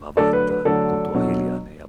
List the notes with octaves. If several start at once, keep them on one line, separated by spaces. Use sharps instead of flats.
D3 F#3 A3 D4 A4 D5
B4
B4
D3 F#3 A3 D4 A4 D5
B2 F#3 D4